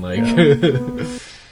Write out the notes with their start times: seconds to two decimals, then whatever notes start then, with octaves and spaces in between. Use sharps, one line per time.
0.15 A#3
0.67 B3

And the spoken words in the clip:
Like, Yeah.